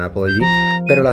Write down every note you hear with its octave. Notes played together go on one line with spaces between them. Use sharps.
G6
F3 A#5
D#7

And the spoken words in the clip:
Apple ID. Pero la